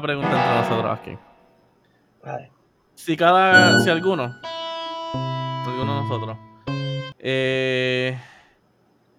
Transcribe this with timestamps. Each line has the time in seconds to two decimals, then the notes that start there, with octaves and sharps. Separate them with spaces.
0.22 E3 G3 B3 D4
0.35 F#3 A#3 E5 F5 G5 G#5
3.53 G2 A#2 F#6
4.45 E4
5.14 C3
5.82 A2
6.68 C#3 C5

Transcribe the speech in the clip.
pregunta entre nosotros aquí. Si cada, si alguno, alguno de nosotros, eh,